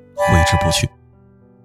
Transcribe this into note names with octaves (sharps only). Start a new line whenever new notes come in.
D5 G5 G#5 B5